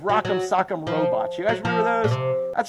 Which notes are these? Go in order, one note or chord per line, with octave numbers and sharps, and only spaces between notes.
F#3
F#3
F3
F#3
F3
A#2
C3